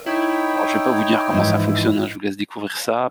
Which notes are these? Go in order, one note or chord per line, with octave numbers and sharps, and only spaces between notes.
D#4 E4 C#5 G5
G#2 E3 F3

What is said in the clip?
alors, je vais pas vous dire comment ça fonctionne, hein, je vous laisse découvrir ça.